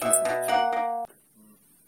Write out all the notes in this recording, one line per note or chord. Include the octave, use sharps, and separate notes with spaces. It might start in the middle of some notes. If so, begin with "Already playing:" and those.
B2 E5
B2
A#3 F#5
A#3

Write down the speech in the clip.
and such.